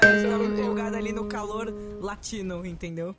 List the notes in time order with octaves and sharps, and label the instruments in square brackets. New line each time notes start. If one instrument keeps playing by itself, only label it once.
[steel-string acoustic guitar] G#3 [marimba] G6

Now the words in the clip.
a gente Então, tava eu- empolgado ali no calor latino, entendeu?